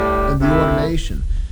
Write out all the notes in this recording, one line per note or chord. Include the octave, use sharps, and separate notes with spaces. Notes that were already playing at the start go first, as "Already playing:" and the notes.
Already playing: A2 G3 D4 G4
C3 A3 E4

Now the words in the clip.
in the ordination.